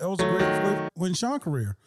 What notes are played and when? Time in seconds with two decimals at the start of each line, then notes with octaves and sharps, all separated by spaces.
0.19 F#3 A3
0.39 D#3 F#3